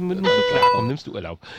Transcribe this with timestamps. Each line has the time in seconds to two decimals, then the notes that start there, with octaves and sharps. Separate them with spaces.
0.24 B4
0.62 B5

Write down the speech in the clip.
musst du klarkommen, nimmst du Urlaub.